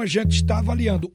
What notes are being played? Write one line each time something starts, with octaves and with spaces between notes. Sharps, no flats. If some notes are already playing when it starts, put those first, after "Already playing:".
E2